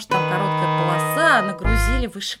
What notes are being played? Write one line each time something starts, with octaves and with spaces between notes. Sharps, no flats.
D#3 B4
D#5
G#1 F4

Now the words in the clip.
что там короткая полоса, нагрузили выше